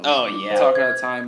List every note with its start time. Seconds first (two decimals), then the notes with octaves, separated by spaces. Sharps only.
0.18 D6
0.51 C5
0.75 G#6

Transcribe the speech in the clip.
Oh, Like, we yeah. Talk all the time.